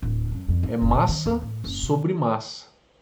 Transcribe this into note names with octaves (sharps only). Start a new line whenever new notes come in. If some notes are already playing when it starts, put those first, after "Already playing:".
D1
F#2
F2
D#4
F#1
A#2
D#3
D#2
A2
F#1
B2